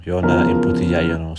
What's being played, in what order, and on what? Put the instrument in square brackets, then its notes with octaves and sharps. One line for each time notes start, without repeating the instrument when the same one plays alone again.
[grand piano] E2 C#3 F3 A#4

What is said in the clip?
የሆነ input እያየ ነው?